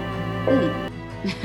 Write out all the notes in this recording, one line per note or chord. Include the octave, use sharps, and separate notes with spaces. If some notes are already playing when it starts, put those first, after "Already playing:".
Already playing: A2 F3 C4 G4 D5
C5